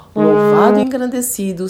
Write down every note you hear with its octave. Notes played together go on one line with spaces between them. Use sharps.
G#3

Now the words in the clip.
Louvado e engrandecido